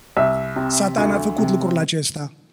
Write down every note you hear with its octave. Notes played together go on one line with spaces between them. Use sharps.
C2 E5
C3
D2
C3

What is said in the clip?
Satan a făcut lucrul acesta.